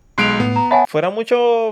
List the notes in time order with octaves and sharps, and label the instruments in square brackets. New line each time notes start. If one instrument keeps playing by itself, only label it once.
[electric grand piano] B1 G#3 D7 [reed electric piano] C6 F#6 [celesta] C7 F7
[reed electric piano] A2 [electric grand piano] B3
[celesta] A#5
[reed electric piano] C#5 A5 B5 [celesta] E5 F#5 G#5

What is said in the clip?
Fuera mucho.